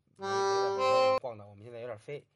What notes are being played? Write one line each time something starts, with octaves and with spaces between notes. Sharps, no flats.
G3
C4